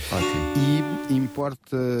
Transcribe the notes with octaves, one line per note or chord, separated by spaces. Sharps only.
D4 F#4 F5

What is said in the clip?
Ótimo. E importa